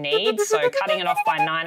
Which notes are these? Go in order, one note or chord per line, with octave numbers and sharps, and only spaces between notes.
A4
A4
G#4
A4
B4
C#5
D#5
F#5
G#5
A5
G#5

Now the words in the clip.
need. So cutting it off by nine